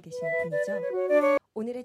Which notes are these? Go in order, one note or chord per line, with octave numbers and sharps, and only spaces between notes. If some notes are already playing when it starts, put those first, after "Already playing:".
B4
E5
B4
B4 D5
D5
B4
C#5
F#4
C#5
D4 D5
C#5